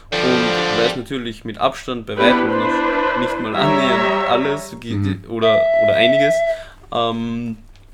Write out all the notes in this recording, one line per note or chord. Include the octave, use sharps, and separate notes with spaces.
D3 F3 G3 D4
B3 D4 E4 G4 B4
D4 E4 B4 C5
G3 C#5 E5 A#5
E5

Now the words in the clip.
und weiß natürlich mit Abstand bei weitem noch nicht mal annähernd alles mhm. oder, oder einiges. Ähm,